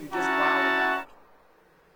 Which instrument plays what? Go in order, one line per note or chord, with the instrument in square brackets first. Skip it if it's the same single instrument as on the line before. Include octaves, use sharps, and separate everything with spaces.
[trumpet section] C#4 E4 F#4 A5 A#5